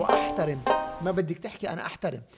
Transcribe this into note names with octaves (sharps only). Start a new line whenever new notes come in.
D3 C4
C4 D#4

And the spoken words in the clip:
وأحترم. ما بدك تحكي أنا أحترم.